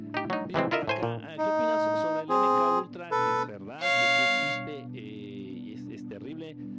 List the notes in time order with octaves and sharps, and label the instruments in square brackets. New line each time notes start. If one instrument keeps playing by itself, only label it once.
[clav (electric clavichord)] D#4 G4
F#3 D#4
C3 E3 G#3 C4
E4 F4 A#4 D#5 E5
A2 C5 G#5
A#2
[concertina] D#4
C4 G#4
A4 B4
[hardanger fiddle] C#5 F5